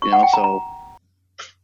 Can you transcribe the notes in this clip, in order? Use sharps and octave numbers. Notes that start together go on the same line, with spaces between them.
C#6
F#5
G5
A#5
A#5